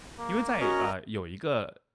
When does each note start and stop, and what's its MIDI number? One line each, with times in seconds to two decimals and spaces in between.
0.19 0.60 58
0.61 0.86 61
0.61 0.85 66
0.61 0.90 70
0.61 0.90 75
0.61 0.90 82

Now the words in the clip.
因为在呃有一个。